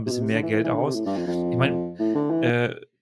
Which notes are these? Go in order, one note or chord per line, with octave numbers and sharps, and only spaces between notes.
C3
B2
C3
D3
E3
E3
E3
D3
C3
A2
G2
F2
F2
A2
D3
E3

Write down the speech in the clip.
ein bisschen mehr Geld aus. Ich meine, äh,